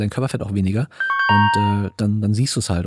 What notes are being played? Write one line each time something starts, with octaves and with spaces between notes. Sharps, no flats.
G6
C#6
G6
A#5